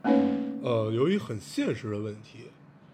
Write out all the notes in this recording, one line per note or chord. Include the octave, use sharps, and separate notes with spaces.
A3 A#3 C#4 D#4 B4 C#5